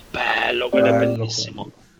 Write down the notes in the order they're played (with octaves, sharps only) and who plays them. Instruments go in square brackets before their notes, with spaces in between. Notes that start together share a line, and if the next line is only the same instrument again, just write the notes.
[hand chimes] A3 C4 G4 D5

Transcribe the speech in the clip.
Bello, quello è Bello bellissimo.